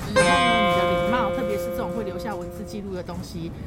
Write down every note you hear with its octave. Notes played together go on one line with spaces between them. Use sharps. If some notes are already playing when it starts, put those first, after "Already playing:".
F3 C5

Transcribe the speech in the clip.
然后呢，你的礼貌，特别是这种会留下文字记录的东西，